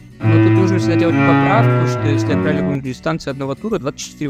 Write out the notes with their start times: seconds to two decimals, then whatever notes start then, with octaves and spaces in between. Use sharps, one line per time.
0.21 A2
0.80 A2
1.10 C#3
1.54 B2
1.98 A2
2.27 F#2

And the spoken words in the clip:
Но тут нужно всегда делать поправку, что если я правильно помню дистанцию одного тура, 24